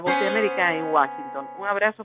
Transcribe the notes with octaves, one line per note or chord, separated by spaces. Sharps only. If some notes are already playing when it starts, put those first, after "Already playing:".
B3 C#4 C5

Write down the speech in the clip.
Voz de América en Washington. Un abrazo